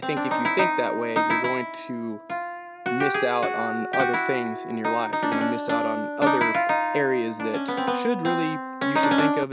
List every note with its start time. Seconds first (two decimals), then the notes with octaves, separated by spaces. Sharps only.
0.02 C4
0.17 D4
0.31 D#4
0.45 E4
0.59 D#4
1.16 D#4
1.30 E4
1.44 E4
2.30 F4
2.86 F#4
3.00 G4
3.14 G#4
3.43 F#4
3.93 G4
4.00 F#4
4.13 E4
4.84 D#4
5.13 D#4
5.22 D4
5.32 C#4
5.41 D4
5.69 D4
6.22 D4 D#4
6.41 E4
6.54 F4
6.69 D#4
7.40 D4
7.54 C#4
7.68 B3
7.77 C4
7.87 B3
8.25 C4
8.81 C#4
8.95 D#4
9.03 D4
9.11 C#4
9.18 D4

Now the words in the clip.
think if you think that way, you're going to miss out on other things in your life. You're going to miss out on other areas that should really, you should think of